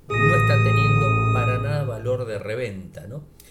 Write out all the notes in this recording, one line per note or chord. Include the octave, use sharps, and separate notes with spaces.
A1 G#4 D#6 A#6